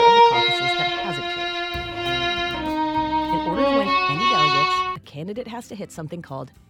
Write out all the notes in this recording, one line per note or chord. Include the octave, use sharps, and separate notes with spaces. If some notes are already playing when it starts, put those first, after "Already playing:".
Already playing: A#4
F4
F4
F4
D#4
C#4
F#4
F#4